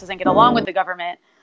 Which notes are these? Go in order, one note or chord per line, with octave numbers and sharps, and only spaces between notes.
F2 D#3 G#3 D4 F4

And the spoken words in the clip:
doesn't get along with the government,